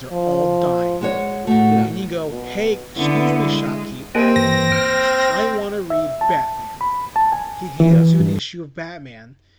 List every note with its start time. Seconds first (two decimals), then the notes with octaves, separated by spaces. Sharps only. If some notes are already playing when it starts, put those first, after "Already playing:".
0.12 F3
1.01 G#3 F#4 C#5
1.47 A2 A3 F#4
2.31 B2
2.97 D3 B3 E4
3.42 G#3
4.15 A#3 C4 G4 A#4 D#5 G5 G#5
4.36 G2 E3 A#6
4.72 C5 G5 F6
5.90 E5
6.21 A5
6.81 B5
7.16 A5
7.32 G#5
7.80 E3
8.20 G2